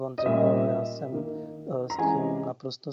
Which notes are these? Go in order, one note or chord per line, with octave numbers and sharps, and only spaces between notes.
D#5
A#2 G3 C#4 E5
D#3 A#3 D#4
A#5
E3 G#3 C#4 G#5